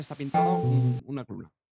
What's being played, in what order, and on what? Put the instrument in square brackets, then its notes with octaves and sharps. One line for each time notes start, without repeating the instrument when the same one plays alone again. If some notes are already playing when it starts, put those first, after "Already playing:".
[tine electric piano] F3 [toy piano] A4 G5
[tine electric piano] B2